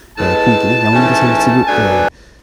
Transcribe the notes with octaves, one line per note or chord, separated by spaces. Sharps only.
A2 G#3 B3 A5
G#2 E3 A3 C#4
B2 F#3 A3 D4 G#5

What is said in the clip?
えー、今季ね山本さんに次ぐ、えー、